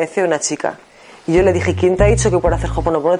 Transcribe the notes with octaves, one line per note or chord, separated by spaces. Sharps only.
F#2
B1
A1